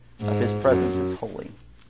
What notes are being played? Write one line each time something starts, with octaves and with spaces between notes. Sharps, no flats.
G#2
F#2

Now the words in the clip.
of His presence. It's holy.